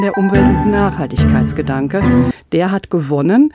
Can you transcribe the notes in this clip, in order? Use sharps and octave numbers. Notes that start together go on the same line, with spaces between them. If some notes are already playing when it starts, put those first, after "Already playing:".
Already playing: B5
G5
D2 D3 G3 B3 A5
E2 D3 A3
E2 C3 F3 B3 B5